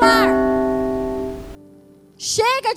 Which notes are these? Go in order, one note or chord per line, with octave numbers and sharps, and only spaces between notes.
C4 D#4 G4 E5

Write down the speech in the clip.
lar. Chega